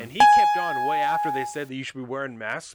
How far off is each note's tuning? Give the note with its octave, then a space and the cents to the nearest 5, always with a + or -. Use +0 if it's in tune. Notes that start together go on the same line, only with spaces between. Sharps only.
G#5 +0